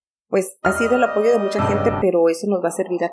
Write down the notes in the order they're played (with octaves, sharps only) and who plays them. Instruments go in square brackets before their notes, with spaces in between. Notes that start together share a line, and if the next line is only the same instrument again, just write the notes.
[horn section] G3 D#5 [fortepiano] F6
[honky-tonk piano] B1 A5 E6 [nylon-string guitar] G2 C#3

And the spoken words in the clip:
pues ha sido el apoyo de mucha gente, pero eso nos va a servir a